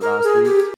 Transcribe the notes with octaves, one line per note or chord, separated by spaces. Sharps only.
A#4
G#4
G4